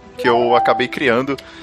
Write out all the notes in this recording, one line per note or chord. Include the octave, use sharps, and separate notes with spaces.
B4
A5
F5
E5
G5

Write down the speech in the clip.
que eu acabei criando.